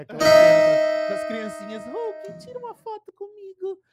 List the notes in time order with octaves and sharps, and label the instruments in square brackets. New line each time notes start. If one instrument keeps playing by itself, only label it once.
[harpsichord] D#4 E5